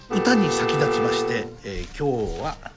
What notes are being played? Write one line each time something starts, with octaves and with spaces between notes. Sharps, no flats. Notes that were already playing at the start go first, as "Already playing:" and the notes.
A#2 B3 G4 A4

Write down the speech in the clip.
歌に先立ちまして、えー今日は